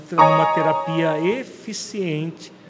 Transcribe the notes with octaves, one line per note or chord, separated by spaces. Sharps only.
C#5 D#5 G#5 A#5 C#6 D#6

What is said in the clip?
numa terapia eficiente